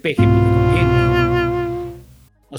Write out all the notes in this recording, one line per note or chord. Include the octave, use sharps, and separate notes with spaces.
C2 G#2 B2 A3 C4 F4